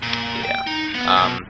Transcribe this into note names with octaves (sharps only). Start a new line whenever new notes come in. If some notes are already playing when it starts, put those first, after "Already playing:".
A#2
G5
D#4
B3
B2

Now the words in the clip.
Yeah. Um,